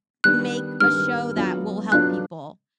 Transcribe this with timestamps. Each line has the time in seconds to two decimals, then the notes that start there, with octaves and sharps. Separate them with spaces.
0.24 D#3 G3 B3 D4 F#6
0.80 D#3 G3 B3 D4 F6
1.36 F#3 B3 D4 F4
1.92 F#3 B3 D4 F4 F#6